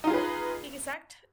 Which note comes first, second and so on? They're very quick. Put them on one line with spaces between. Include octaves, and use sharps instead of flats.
D#4 F4 G#4 B4